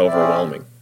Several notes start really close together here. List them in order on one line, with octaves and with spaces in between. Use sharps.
E4 D5 C4 G#4 C#4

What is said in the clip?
overwhelming.